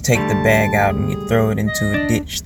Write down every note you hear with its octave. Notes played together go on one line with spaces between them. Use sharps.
D3 G3 A3 A5
G#4
D#5
D4 D5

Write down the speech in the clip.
take the bag out and you throw it into a ditch